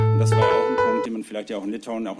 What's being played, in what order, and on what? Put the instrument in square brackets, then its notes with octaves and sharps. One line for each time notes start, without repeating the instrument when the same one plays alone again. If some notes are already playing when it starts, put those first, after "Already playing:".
Already playing: [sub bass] A2 [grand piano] A4
[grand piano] A4
B4
A4
B4